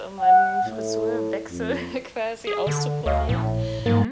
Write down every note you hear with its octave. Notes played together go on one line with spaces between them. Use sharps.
F#5
A2
F2
G#4
D3
D2 C#5 D#5 F5
A#1 A2
G#2 A#3 A6